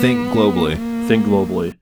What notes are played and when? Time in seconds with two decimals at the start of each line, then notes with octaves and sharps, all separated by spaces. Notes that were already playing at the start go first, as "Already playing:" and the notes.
Already playing: B3
0.76 A#3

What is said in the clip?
think globally. think globally.